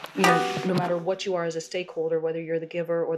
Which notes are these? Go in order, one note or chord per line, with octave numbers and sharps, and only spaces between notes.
B3 F#4 G4